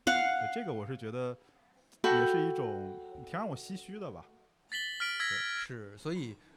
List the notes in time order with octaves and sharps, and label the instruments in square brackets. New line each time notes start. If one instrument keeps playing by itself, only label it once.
[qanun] F5 F#5
[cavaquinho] F#4 A4 G5 B5
[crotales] A6 B6 F#7 G7
F6 B6 D7 F#7
E6 G#6 A#6 B6